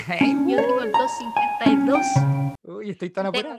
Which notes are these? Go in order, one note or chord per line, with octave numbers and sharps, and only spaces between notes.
C#4
C#5
A#5
G#5
C#4
G5
C#3